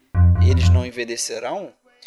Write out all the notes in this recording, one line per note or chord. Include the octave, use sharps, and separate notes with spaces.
F2
F2
E2
F2